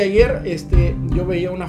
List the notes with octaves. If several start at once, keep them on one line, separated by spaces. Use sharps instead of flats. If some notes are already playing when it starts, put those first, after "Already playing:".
D3
C3
D3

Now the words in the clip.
ayer este, yo veía una